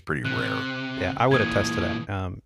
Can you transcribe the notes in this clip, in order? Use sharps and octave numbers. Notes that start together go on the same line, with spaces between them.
C3 F#6
A#2 E3 D#6 G#6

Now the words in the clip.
pretty rare. Yeah, I would attest to that. Um,